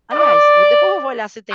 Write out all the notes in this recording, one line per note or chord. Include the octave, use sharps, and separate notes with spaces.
D5